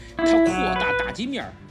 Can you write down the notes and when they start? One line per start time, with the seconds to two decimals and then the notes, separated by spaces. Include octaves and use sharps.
0.19 E4
0.47 F#3
0.76 B4